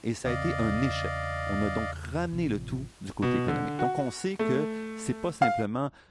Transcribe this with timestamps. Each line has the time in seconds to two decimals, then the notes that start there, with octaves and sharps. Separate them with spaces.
0.25 E2 C#3 C4 D5 D#5 F5
2.33 A1 C3 F3
3.22 B2
3.48 D3
3.79 F#4
4.39 A3
5.42 F5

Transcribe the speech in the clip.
et ça a été un échec. On a donc ramené le tout du côté économique. Donc on sait que c'est pas simplement